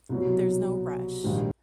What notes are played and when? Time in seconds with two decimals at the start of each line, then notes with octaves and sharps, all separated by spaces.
0.09 C2 B2 F#3
1.24 A#1 G#2 D#3 G3